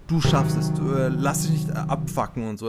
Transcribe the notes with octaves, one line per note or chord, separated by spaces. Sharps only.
C3 D#3 F#3